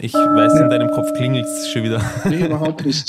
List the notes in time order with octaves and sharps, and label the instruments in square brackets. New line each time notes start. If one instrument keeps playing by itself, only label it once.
[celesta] D4 D5 D#5 E6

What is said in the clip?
Ich weiß, ja. in deinem Kopf klingelt es schon wieder. Nee, überhaupt nicht.